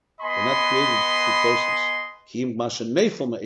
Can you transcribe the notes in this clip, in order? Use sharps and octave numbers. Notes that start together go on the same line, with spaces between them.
B3 D#5 G#5 B5 C6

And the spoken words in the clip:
They're not created through closeness. They're